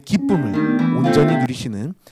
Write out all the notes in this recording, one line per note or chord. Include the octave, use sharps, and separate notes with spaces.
C#4
C3 D4
A#3
D#3 G3 A3
B3
E3
A3 C4 F4
C3